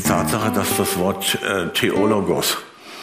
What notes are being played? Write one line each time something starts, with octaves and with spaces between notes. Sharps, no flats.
D#2
B3
G4
D4